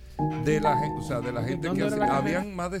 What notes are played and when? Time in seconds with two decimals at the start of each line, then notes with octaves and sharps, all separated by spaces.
0.19 D#3 G#5
0.49 G#3
0.65 A5
0.80 D#3
1.11 C#3
1.41 F3
1.71 C#3
2.02 B3 G#5